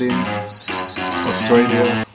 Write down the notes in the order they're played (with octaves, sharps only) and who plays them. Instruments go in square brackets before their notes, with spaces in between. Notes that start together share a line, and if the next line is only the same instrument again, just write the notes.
[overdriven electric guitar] F#2
G#2
F#2
F#2
F2
F#2
A2
B2
A2
A2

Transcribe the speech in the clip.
in Australia,